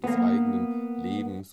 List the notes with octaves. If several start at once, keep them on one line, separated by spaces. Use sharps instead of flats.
A#3 B3